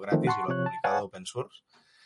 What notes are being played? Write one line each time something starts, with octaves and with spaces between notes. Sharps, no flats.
D3 D#3 F3 A3 C4
F#5 A5 C6 C#6
C3 F3 C#5 F#6
A5
B4 C#5 F5 F#5 G#5 A5